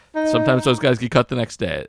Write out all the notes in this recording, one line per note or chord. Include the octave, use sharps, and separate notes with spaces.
D#4